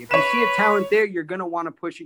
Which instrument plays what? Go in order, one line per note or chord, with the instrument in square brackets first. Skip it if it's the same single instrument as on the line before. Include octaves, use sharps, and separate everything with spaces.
[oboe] B4 [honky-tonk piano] C#5 E7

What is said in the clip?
If you see a talent there, you're gonna want to push it.